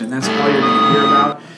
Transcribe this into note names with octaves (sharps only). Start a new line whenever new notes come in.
G2 A3
D#6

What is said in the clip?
and that's all you're going to hear about.